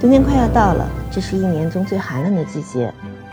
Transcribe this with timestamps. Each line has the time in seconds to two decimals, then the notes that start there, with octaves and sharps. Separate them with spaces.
0.12 B1 F#2 A2 D3 E3
0.92 A2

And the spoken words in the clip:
冬天快要到了，这是一年中最寒冷的季节，